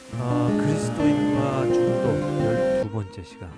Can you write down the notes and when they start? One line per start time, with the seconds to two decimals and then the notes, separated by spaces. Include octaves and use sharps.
0.13 A#2
0.30 D4
0.48 G#3
0.65 A#2
0.83 A#2
1.00 D4
1.17 G#3
1.35 A#2
1.53 F4
1.70 C4
1.87 G3
2.05 D3
2.22 F4
2.40 C4
2.57 G3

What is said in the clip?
어, 그리스도인과 중독 12번째 시간.